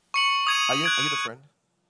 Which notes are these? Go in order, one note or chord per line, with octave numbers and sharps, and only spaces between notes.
C#6 C#7 F#7
D#6 G#6 D#7
F#6 G#6 D7